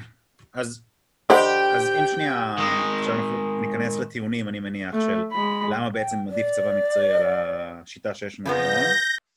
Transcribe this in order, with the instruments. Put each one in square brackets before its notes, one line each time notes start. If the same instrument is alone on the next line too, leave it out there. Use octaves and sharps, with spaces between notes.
[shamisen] D3 D#5 F#5 [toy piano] F4 C5 C6 [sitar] G4 [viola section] G5
[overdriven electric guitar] D#3 G#3
[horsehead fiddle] A3
G#3 B5
[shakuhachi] G5
D5
[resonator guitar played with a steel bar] C#3 F3 B3 [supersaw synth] G6 A#6